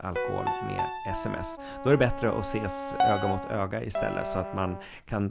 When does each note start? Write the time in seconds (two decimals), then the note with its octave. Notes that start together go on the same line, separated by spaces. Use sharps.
0.15 F#4 B4
0.47 A5
0.79 A5
1.10 E4
1.58 C#4
3.00 F#5
3.95 G3 E5
4.42 G3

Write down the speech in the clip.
alkohol med sms. Då är det bättre att ses öga mot öga istället så att man kan